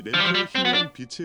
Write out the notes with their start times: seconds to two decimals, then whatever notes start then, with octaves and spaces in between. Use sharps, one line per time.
0.14 F3
0.20 G3
0.24 F3
0.35 G3
0.55 C4
0.65 B3
0.74 D4